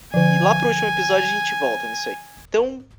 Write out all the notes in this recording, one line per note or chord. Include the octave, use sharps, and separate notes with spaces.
D3 F3 G#5